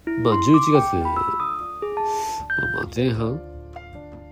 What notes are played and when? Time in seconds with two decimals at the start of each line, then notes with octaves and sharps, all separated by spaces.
0.07 E4
0.32 C6
0.54 D6
0.75 G5
1.05 B5
1.17 E6
1.40 D#6
1.82 G#4
1.97 A5
2.50 G6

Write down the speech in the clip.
まあ11月 まあまあ前半